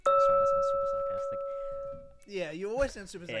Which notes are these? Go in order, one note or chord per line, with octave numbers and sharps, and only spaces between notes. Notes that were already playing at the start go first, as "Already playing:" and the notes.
C#5 E6